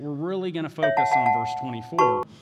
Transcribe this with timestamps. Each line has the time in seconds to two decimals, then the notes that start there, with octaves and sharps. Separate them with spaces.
0.83 C#5 E5
0.97 F#5 A5
1.12 F#5 A5
1.26 F#5 A5
1.98 F#4 B4 A5 C#6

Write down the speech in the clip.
we're really going to focus on verse 24.